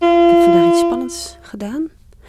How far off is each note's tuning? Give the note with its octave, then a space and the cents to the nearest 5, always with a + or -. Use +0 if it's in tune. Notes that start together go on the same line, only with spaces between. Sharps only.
F4 -40